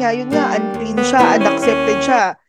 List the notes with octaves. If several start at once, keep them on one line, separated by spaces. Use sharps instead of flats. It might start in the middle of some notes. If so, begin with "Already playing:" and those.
Already playing: D3
G3 A#3 D4
D#2
B3
D#3 G3 B3 C4 E4
C#4
D#2 C#4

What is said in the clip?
nga yun nga, unclean siya, unaccepted siya.